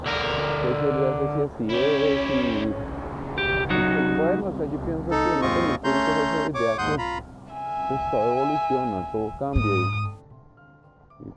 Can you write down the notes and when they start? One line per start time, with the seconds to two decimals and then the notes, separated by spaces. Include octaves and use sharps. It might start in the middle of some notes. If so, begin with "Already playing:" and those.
0.06 D3 A#4
1.69 C#4 E4 G4 C#5
3.38 G4
3.70 F#3 D#4 F#4
5.11 D#4 A4
5.42 D#2 G#2 C4 F4 D#5 C#6
5.84 A3 C#4 A#5 C6 G6
6.55 C#5 D6
6.78 D#2 G#2 F#5 C6 D#6 G6
6.98 F4 A#5 B5
7.53 E5 G#5
9.55 G#2 D#6